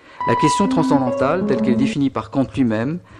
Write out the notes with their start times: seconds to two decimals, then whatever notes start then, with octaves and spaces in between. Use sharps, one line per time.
0.21 B5
0.37 B5
0.65 C4
1.07 C#5
1.41 G#3
1.57 A3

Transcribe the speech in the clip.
La question transcendantale, telle qu'elle est définie par Kant lui-même,